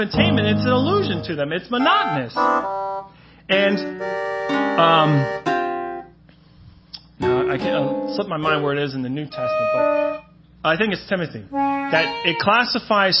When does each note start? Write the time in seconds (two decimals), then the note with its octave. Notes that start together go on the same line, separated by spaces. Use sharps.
0.13 D#2 G#2
1.79 A4 F5 G5
2.36 B3 C4 D4 E4
2.62 G3
3.52 F#3 D4
4.00 G4 A#4 D5
4.49 G#3 C#4
5.46 C4 F4 G4
7.22 D2 D#4 F#4 A5
7.59 G#3 A3 C#4 D4 B4 C5
8.43 G4 A#4 C#5 D5
9.36 D#5
9.77 D4
11.51 C#4
11.96 A#4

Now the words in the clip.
attainment. It's an illusion to them. It's monotonous. And um now, I can I'll slip my mind where it is in the New Testament, but I think it's Timothy. That it classifies